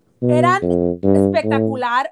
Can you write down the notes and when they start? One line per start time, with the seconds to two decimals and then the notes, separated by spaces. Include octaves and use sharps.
0.22 B2
0.62 F2
1.03 G2
1.44 A2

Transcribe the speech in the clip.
eran espectacular.